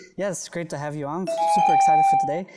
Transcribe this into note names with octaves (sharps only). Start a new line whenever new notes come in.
E5
G#5
G#5
G5
G5